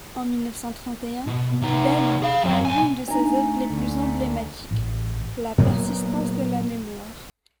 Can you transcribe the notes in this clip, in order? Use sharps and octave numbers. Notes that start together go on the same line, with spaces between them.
B2
C3 D#4
G#4 F5
F#2 F#3
B1 G#5
A3 D4 D#4 G#5 A#5
D2
A1
A#2 F#3 A#3 B3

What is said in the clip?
En 1931, Dali peint l'une de ses œuvres les plus emblématiques, La persistance de la mémoire,